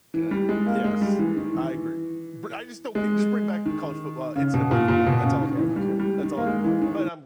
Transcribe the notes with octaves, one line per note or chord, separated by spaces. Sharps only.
E3
G3
G#3
A#3
G#3
G3
E3
D#3
E3
G#3
D#3
C#3
B2
A#2
A#2
B2
C#3
D#3
E3
G3
G3
D#3
A#3
G#3
E3
D#3